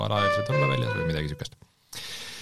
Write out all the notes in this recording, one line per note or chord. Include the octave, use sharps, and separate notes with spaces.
D5
C5
B4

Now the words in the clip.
alaealised olla väljas või midagi niisugust.